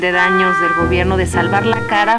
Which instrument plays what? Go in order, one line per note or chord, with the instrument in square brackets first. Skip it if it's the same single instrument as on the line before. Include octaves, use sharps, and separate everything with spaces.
[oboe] G4
[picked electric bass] A1 E2 B2
[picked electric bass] G#2 B2 [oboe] A#4
[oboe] E4